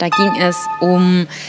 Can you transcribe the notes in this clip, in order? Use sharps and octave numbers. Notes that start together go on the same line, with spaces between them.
A5 D#6